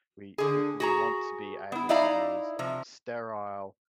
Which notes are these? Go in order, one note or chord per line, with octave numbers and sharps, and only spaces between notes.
D3 G#4
F#4 G#4 A#5
B3 E4
D#4 E4 D5 F5 A#5
C3 F3